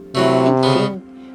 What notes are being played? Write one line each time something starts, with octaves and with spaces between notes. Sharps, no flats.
C3 E3 F#3 A3
C#3 B3